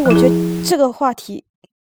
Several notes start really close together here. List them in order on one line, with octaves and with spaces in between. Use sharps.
F3 E4 G#4